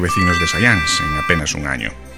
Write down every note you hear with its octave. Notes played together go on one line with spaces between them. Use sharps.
D6
B6
G6
D7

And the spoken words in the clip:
Vecinos de Sayans en apenas un año.